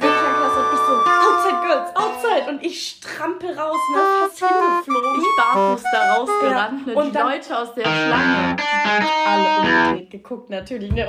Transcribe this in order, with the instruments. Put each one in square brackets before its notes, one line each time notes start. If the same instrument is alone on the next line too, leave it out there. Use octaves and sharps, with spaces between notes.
[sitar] B2 D4 A4 [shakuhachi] D6
[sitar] F4
B3
[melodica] C6
G4
F#4
F4
D6
D6
C#6
G3
F#5
F#5
G#4
[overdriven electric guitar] D#3
F2
D4
G#3
D#4
E2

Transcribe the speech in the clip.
Wirklich ein Chaos. Und ich so, outside girls, outside. Und ich strampe raus, ne, fast hingeflogen. Ich barfuß da rausgerannt, ja. ne, die dann, Leute aus der Schlange. Die alle umgedreht geguckt natürlich, ne?